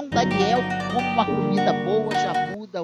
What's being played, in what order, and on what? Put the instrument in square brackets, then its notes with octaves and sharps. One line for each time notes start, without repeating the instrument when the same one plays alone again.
[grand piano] G1 G2 F#3 [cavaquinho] D#4
[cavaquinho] G4
F#4
D#4
F#4
D5
D#5
G4
[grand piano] D3 G3 A#3
[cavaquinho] F#4
D#4
F#4
F#4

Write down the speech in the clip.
um Daniel, come uma comida boa, já muda